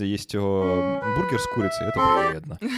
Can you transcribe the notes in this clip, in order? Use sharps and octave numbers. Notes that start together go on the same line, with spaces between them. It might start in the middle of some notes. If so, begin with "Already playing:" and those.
C#4
B4
B4
E5
C4 A4 C6
G4 D5